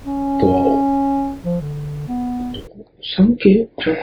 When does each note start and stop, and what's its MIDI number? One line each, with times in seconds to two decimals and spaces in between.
0.05 1.38 61
1.44 1.57 53
1.61 2.07 50
2.08 2.52 59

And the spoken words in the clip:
とは、産経